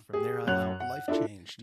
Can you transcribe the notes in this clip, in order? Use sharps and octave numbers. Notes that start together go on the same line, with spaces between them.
G4 G#4
F#2 C#5 F#5 F#6 F7
F#5
D4 E4 F4 A4